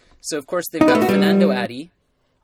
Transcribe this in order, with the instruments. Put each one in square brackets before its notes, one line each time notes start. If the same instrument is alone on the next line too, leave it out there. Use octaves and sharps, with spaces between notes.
[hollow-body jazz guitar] D#4
B4
A3
F#4
G3